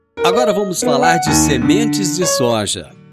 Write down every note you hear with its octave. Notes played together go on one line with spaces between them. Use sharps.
A#4
D#5
B3
F#5
D#2
D3
C#5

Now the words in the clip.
Agora vamos falar de sementes de soja.